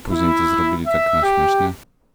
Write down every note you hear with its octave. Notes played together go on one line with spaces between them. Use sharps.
E4
E5
G4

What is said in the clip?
później to zrobili tak na śmiesznie.